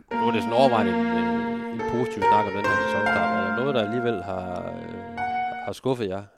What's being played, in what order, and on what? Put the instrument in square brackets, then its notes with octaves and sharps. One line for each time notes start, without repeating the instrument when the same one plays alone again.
[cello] A#3 [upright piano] A#4
[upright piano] A4
A#4
[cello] A3 [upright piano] C5
[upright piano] F5
[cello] A#3
[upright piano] F#5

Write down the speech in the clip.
nu er det sådan overvejende en, øh, en positiv snak om den her sæsonstart, men er der noget, der alligevel har, øh, har skuffet jer?